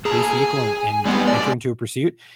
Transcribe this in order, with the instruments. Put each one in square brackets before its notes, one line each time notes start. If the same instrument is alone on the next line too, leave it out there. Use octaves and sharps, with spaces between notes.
[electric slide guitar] A#2 A4 A#5 [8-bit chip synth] G#4
[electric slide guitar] G#5
[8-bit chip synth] G3 G#3 B3 [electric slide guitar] C4 D#4 G#4
[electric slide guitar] B2 G#3 [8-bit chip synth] D5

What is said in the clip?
police vehicle and, and enter into a pursuit